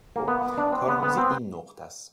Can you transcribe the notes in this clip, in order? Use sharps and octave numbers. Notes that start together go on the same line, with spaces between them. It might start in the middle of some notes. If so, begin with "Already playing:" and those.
A#3
B3
D4
C4
B3
B3
C4